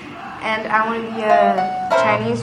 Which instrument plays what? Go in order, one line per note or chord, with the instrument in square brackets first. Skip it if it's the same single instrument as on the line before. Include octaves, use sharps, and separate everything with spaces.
[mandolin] F4
F#5
C#4 E4 A#4 C5